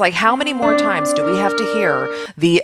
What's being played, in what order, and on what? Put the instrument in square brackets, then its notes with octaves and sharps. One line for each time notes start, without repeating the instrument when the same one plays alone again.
[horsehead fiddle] C4
[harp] D4 [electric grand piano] D5
[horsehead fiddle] A#4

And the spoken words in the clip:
like how many more times do we have to hear the